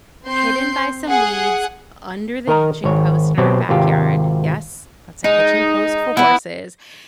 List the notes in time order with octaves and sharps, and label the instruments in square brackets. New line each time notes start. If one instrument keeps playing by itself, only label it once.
[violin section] C4 C6 G6
G#4 F#5
[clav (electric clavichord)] D#3 A#4 D#5 A#5
G#1 C#5
B2 F#3 C4 G4
G#1 C3 F4 G4
[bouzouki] G#3 [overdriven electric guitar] D#4
[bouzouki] B3 B4 [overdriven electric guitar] E4